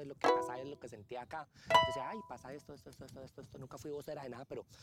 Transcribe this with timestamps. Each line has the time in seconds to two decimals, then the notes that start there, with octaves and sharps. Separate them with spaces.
0.24 E4 F#4 B4
1.70 E5 B5